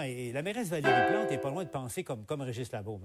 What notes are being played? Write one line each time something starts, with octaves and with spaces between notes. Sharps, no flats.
E4 G4 C5 F#5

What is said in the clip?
Et, la mairesse Valérie Plante est pas loin de penser comme, comme Régis Labaume.